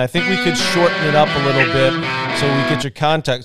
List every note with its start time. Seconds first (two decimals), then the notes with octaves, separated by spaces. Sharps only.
0.18 B3
0.59 F#3 G3
1.27 E3
2.03 C3
2.29 B2 E4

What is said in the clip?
I think we could shorten it up a little bit so we get your contact.